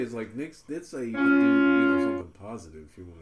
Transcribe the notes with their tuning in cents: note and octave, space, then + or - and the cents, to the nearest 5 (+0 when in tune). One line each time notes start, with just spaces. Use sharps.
C#4 +15 F4 +0